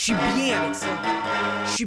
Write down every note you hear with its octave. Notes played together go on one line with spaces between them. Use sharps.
F#2
F2
F#2
G2
G#2
G2